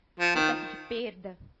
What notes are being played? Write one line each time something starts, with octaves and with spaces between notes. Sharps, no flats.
F3
D#3